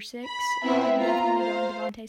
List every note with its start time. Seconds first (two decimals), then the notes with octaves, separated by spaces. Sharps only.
0.24 B5
0.63 B3 C4 E4 E5
0.98 F4 A#5
1.38 C5 F5